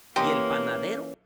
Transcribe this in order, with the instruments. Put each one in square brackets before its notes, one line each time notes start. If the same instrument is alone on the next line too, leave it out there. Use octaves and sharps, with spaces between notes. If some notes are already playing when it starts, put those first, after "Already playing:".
[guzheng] E3 C#4 A#5 [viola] A#3 [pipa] G4 D#5 C6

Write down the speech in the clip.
y el panadero